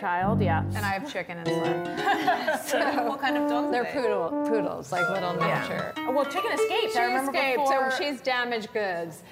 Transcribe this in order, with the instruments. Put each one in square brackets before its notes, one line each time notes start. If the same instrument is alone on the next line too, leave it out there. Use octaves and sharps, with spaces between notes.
[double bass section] G1
[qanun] E3 F3 B5
F3 C5 F#5
D#4
G#4 C#5 F#5 G5
D4 G#4
[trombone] D4
D4
B4
D4
[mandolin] F5
E4
C#6
C#5
E6
D#4
C#4
D5
A4